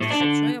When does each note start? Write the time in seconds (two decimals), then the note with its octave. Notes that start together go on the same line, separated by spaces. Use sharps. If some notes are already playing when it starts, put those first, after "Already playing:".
0.01 A2
0.10 D4
0.20 D3